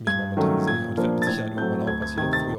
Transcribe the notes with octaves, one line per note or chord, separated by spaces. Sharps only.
G2 G#6
D#3 F#3 A3 C#4
A#2 G#6
F3 A#3 D4 F4
A6
A2 G#6
F#3 A3 C4 G6
D2 G#6
G#6
C3 D#3 G#6
A6